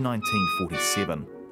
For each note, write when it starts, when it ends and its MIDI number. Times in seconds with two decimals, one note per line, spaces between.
0.23 0.62 87
0.73 1.03 66
0.73 1.03 74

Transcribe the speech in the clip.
1947